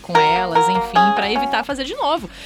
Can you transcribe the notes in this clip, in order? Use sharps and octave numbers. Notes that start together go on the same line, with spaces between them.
F#3 A#4
A#3
F#3 A#4
A#3
C#4 G#4
F#3
C#4